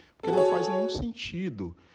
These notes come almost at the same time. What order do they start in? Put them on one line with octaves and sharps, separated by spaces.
A4 F#4 G#4 C#5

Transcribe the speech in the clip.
porque não faz nenhum sentido